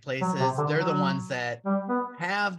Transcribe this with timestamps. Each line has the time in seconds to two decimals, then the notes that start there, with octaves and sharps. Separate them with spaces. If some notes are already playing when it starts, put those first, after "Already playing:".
0.21 F#3
0.40 C3
0.58 D3
0.75 F#3
1.66 G3
1.89 B3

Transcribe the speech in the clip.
places, they're the ones that have